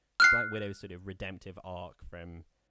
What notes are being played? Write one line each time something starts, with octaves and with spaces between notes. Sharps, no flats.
F6 F#6 C7